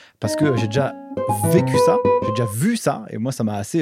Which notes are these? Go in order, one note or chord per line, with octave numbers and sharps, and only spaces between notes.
D#4
F4
C#4
C#4
C5
G#5
E3
C3
B4
B4
C5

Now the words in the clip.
parce que j'ai déjà vécu ça, j'ai déjà vu ça et moi ça m'a assez